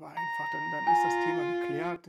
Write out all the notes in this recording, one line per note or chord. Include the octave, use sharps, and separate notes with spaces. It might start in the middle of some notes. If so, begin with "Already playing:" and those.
A#5
F4 G#5